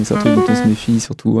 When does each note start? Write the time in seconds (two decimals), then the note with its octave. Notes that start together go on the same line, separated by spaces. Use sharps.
0.14 G#3
0.25 D4
0.37 F#4
0.48 B3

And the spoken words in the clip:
Et c'est un truc dont on se méfie, surtout.